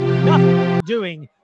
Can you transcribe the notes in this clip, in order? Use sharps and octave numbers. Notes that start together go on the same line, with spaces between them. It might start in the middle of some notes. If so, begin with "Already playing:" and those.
Already playing: C3 F3 G4